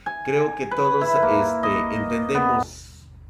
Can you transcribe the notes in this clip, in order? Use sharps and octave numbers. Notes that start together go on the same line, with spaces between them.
G#5
B4
E4
A#3
D#5
B3